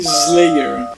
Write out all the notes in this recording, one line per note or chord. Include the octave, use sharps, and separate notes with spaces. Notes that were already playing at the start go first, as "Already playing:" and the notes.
D5 F5 D#6 E6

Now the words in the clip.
Slayer.